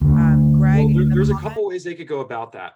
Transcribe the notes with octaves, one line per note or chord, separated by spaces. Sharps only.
D2